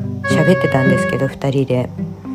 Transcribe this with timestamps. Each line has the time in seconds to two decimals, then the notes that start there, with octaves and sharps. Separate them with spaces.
0.24 C#5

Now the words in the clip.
喋ってたんですけど2人で。